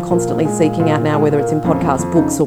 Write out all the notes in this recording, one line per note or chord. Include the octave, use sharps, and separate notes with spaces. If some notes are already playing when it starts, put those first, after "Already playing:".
Already playing: F3
A#2 A#3
A#2
G#3
A#2
A#2
A#2
G#3
A#2
A#3
A#2
F2 C#4
F2
F2
C#3 D#4